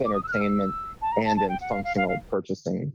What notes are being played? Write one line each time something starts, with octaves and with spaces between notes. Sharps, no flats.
D6
D#6
E6
F#6
F6
E6
A5
A#5
A5
A5
G5
F#5
F5
F5
F5
F5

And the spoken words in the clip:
entertainment and in functional purchasing